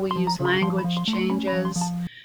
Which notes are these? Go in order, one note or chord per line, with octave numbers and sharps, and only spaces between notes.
C6
F3
A#5
C#3
B5
F3 C6
B5
F3
C6
A3
C6
C#4 B5
B5
F3
C6
F3
A5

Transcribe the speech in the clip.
we use language changes.